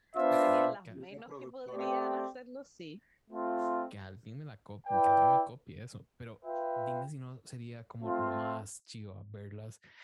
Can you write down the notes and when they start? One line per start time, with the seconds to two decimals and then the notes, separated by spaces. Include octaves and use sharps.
0.15 B3 D4 F4 C5 E5
1.72 A3 C4 G4 D5 G5
3.30 A3 C4 F4
4.87 E4 B4 D5 G5
6.45 F4 B4 E5 G5
8.02 A3 C4 F4